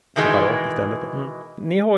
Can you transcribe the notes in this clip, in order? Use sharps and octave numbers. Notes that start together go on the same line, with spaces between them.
B2 D#3 E3 G#3